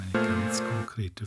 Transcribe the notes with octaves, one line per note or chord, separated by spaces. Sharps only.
A#2 A3 C5 F6 G#6